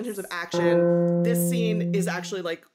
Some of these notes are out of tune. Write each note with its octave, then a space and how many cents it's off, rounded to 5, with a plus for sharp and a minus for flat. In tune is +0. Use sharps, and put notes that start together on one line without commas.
F3 -20